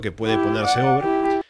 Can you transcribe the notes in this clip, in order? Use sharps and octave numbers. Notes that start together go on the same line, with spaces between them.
E4 G4
D5 F#5
E4 G4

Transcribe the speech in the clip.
que puede ponerse over.